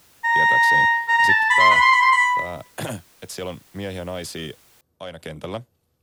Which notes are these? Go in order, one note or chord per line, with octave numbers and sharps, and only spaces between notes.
A#5
A#5
A#5
A5
B5
C6
B5
C6
B5
C6
B5